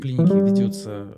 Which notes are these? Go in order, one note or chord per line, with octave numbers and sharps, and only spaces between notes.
E3
F#3
G3